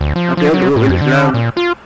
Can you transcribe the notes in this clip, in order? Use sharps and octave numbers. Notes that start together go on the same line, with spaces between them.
D2
F3
F3
F#3
A2
F2
D3
A#2
F4